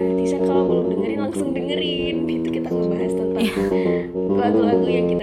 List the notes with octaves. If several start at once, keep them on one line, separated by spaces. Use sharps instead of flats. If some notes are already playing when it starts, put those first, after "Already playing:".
Already playing: F#2
F#2
F#2
F2
F#2
G2
A2
G#2
G2
E2
F2
F#2
F2
F2
E2
F2
F#2
G2
F#2
F2
F#2
G2
G#2
A2
G#2
F#2
F2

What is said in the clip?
teaser kalau belum dengerin langsung dengerin. Itu kita ngebahas tentang Iya. lagu-lagu yang kita